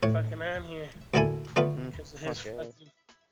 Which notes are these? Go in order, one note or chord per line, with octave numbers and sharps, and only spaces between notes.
A2 C#5
D2 D3 A#3 E4 A4 G#5
D3 A3 B3 F4 B4